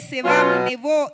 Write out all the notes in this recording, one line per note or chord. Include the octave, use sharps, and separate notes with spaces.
B2 F#3 B3 C#4 F4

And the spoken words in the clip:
Sebam, Nebo